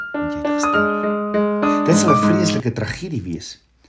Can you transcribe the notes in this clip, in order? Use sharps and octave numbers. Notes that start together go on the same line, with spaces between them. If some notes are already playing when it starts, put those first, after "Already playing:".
Already playing: F6
D4
D4
D#6
G#3 F6
G#3
G#3
D4 D#6
G#2
D6
G#2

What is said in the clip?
want jy het gesterf. Dit sal 'n vreeslike tragedie wees.